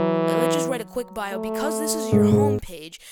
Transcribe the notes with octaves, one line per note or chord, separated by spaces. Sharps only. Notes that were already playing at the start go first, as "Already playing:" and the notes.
Already playing: E3 F#3
A3
G#2 G#3
G#2 G#3